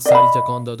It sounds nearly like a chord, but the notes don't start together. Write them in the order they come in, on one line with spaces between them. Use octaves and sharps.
D5 D#5 F5 B5